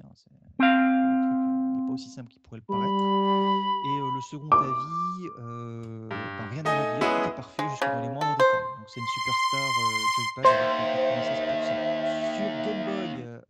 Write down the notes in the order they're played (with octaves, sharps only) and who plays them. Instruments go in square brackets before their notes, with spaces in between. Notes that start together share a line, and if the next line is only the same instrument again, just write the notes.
[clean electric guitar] C4 F5
[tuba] G3 [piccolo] B5
[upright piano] D6
[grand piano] G2
A3 D#4 D#5 G#5
G#3 B3 C#4 E4 G#4 F#5
[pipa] G#3
C#3
A4
C5
[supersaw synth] C6
[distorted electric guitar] D#2 [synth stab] C5 [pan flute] E5